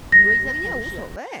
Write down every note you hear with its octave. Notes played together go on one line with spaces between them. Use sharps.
A#6